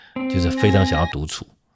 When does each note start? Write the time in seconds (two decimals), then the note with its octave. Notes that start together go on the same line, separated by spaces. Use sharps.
0.16 C4
0.57 G#5 A#6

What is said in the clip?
就是非常想要独处，